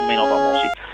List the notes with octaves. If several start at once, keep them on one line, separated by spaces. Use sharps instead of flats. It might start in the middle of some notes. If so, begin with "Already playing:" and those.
Already playing: G#4
C#4
F5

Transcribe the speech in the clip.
meno famosi.